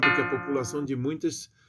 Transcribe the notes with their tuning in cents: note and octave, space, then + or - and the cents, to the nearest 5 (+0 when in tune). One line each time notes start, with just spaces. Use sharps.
F3 +0 D4 +0 F4 +40